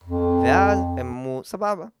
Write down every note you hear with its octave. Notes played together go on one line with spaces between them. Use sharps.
F2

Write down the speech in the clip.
ואז הם אמרו, סבבה,